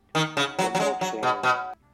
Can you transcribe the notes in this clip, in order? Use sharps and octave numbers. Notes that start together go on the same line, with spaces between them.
D#3
C#3
F#3
F#3
G#3
F#3
B2
B2